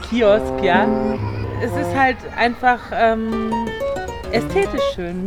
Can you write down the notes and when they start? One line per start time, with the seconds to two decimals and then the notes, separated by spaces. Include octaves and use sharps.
0.24 C3
0.74 A3 G#4
1.18 C2 G#2
1.67 F3
3.32 G4
3.52 A#5
3.67 A4
3.80 C#5
3.96 F#4
4.08 A#4
4.23 F#2
4.35 D3
4.50 F3
4.65 G#3
4.78 C#5